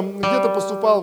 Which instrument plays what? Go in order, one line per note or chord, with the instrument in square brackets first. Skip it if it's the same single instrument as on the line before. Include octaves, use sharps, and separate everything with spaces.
[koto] G3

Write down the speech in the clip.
где поступал